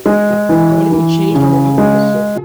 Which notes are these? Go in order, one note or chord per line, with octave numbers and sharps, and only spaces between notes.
G#3
E3
E3
C#3
G#3